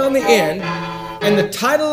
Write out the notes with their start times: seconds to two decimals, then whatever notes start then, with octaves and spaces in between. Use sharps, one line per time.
0.03 B3
0.19 G3 D#4
0.59 A2 E3
1.21 D#3 F#3 G#4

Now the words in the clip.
on the end. And the title